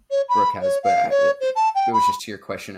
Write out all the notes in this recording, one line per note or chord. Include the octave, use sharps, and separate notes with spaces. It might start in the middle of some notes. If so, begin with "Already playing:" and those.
C#5
B5
C#5
F5
C#5
C5
A5
G5
B5